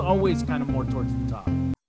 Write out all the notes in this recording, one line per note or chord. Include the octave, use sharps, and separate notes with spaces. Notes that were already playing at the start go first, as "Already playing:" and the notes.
Already playing: D#2 C#3
G3
B3
A#3
B3
C2 A#2 C4
C4
F2 C3 C4